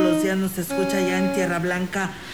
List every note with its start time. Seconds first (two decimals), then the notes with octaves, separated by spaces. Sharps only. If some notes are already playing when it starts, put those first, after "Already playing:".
Already playing: D#4
0.70 C#4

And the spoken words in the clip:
los días nos escucha ya en Tierra Blanca,